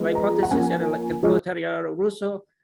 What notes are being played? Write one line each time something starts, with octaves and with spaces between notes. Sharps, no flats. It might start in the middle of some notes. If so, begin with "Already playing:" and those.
Already playing: F3 G#3 B3
A#5
F#5
F3 A#3 C#4 G#5
F3 G#3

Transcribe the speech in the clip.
La hipótesis era que el proletariado ruso